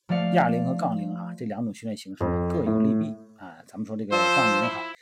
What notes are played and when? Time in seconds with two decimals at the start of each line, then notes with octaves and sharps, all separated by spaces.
0.09 F3 A3 D5 F5 C#7
2.21 F2
2.67 A2
4.12 F3 C5 E6
4.62 E4